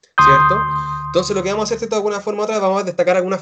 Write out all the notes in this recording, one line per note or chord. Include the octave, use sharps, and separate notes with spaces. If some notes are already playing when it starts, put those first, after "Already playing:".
D2 C6 D#6 G6